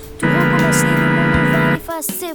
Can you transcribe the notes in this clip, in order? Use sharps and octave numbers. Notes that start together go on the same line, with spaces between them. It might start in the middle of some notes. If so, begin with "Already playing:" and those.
D3 F3 G#3 A#3 B3 B4